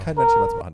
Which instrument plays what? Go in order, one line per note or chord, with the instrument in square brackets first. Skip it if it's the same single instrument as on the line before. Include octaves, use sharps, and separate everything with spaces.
[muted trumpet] A#4